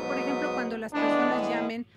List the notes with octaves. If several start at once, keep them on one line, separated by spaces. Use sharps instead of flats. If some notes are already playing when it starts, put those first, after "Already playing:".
Already playing: G#2 F#3 B3
A2 E3 G#3 B3 D4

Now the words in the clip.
por ejemplo, cuando las personas llamen